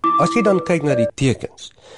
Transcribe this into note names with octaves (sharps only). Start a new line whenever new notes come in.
E4 D6
B4
D5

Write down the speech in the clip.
as jy dan kyk na die tekens,